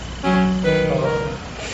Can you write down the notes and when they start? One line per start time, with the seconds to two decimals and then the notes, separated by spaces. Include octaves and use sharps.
0.24 F#3 C#4
0.64 D#3 B4
1.05 A#4